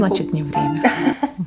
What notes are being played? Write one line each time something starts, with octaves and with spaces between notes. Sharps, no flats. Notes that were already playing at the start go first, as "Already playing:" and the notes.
Already playing: G2
F3
G2 F5 A5
D3 F3